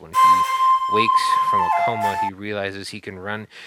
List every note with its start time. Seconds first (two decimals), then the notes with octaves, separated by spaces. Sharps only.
0.15 C6
0.44 C6
1.30 C6
1.59 A5
1.72 F5
2.02 A5